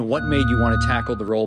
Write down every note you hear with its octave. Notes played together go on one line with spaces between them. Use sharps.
D2 A2 A#3 D#6 F#6